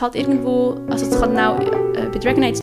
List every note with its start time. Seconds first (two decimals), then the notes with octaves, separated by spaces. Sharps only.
0.18 B2 C#4
0.88 B2 C#4
1.12 B3
1.35 F#4
1.57 B2 G4
1.66 A4
1.74 G4
2.27 A2 E3 G4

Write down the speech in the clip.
halt irgendwo, also es kann auch, äh, bei Dragon Age